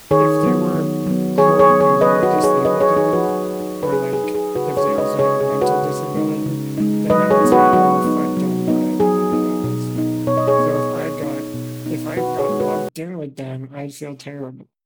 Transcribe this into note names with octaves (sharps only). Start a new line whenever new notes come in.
D#3 G#4 C#5
F#3 B3
D#3
F#3 B3
D#3 G#4 C#5
G#4 C#5
F#3 B3
G#4 C#5
F#3 B4 D#5
F#4 B4
D#4
G#4 C#5
F#3 B4 D#5
G#4 C#5
D#4 G#4
F#4 B4
F#3
D#4
B4
F#3 G#4
G#4
D#4
G#4
C#3 F#4 B4
G#4 C#5
G#3 D#4
B4 D#5
C#3 G#4 C#5
G#4
G#3 D#4
F#4 B4
C#3
G#3 D#4
C#3
G#3 D#4
F#3 B4 D#5
G#4 C#5
B3 D#4
F#4 B4
F#3 F#4
B3 D#4
F#3
B3 D#4
F#3 G#4
B3 D#4
B2
B3 D#4
B2 C#5
D#5
G#4 C#5
B3 D#4
B2
B3 D#4
B2
B3 D#4
D#3 F#4 B4
G#4 C#5
G#3 B3
F#4 B4